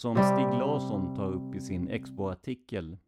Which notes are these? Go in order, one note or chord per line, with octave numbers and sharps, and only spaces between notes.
C3 G3 D5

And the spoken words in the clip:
som Stig Larsson tar upp i sin Expo-artikel,